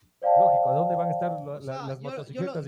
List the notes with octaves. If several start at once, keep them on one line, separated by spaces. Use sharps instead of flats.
C5 D5 F5 G5 A5